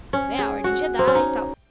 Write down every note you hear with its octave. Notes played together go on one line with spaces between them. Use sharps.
C#4
G#4
F#4
C4
C#4
D#4